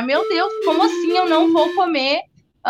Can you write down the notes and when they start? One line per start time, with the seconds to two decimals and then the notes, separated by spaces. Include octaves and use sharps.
0.15 A4
0.62 G4
0.70 F4
0.80 E4
0.89 F4
1.09 A4
1.26 F4
1.32 E4
1.56 F4